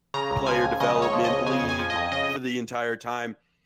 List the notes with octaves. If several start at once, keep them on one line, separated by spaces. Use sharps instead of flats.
C#3 A#5
C#2
F3 G#5
C#2
C#3 D#5
C#2
C#5
F3
C#2 D#5
C#3 G#5
F2
G#5
F3
D#5
F2
C#3 D#5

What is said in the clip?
Player Development League for the entire time.